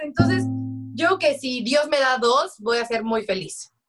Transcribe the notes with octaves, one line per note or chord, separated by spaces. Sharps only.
A2 C4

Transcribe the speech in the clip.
Entonces, yo que si Dios me da dos, voy a ser muy feliz.